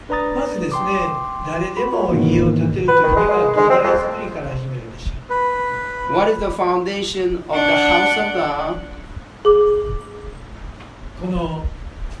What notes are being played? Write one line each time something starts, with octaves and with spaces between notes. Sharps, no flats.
D4 B4 D5 A#5 D#6 A6
G5 C6 D6
F#4 B5
F4 F#4 A#4 C#5 D#5
G#2 B2 D#3 E3 A#3
B4
D#3
G#3
G#3
G#3
C4
F2
B4
D4 F#5
G#4 D6